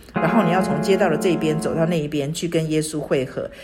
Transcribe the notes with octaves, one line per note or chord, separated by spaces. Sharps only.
F#3 A3 F4 G#4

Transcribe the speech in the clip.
然后你要从街道的这一边走到那一边去跟耶稣会合。